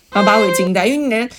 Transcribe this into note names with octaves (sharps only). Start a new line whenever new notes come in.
C5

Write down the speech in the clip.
然后把我给惊呆，因为你连